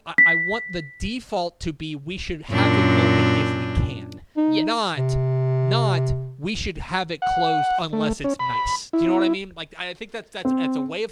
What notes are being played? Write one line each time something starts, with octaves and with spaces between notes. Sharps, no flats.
B6
F#2 A#2 D4
D#4
C3
F#5
A3
C#4
B5
E4
C4